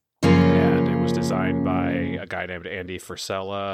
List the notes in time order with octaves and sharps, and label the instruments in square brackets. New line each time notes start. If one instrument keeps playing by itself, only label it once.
[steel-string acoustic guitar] F#2 C#3 F3 A#3 C#4 F4